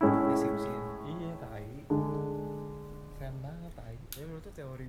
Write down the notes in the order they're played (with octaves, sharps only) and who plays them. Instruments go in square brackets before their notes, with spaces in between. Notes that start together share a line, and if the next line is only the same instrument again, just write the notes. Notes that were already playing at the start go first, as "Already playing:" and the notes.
[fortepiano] A2 G#3 C#4 E4
D3 G#3 D4